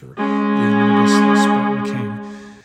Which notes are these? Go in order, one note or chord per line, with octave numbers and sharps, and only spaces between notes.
G#3 C#4